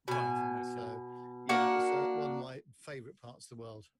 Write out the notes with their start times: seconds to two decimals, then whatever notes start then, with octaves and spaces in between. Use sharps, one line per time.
0.08 B2 G#5
1.49 A#3 D4 F#4 F#5